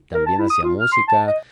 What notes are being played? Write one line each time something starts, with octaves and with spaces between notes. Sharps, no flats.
A#4
A5
E4
D#6
F4
F6
C6
A5
D#5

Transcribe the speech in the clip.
También hacía música,